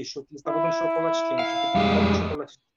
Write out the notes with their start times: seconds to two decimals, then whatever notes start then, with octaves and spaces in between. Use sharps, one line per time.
0.47 E4
1.39 F5
1.75 F2 G3 G#3